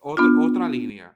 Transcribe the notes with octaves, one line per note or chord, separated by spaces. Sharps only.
B3 D4 F4